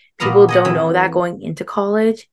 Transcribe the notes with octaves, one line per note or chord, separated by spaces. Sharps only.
A#2 A#3 B3 F5 A#5
G#4 D#5 F#5
F2 E3